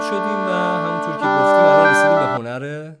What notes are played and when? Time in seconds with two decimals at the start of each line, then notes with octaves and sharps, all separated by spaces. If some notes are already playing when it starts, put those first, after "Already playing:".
Already playing: A3 D4
1.20 G3 D4
1.84 G5
2.16 E5